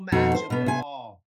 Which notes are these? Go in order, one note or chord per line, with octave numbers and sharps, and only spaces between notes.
F2 B2 D#4 F#4
C5
B2 B3
C3 G#5